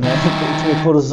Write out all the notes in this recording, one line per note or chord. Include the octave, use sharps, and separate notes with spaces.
D#3 E4